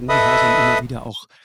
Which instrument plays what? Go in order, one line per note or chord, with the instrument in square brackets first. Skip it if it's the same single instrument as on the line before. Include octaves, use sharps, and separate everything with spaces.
[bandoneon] A4 B4 D#5 E5 B5 D#6